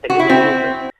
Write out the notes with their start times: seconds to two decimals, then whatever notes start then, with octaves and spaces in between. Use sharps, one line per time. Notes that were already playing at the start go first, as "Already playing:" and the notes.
0.10 F#4
0.20 E4
0.30 C4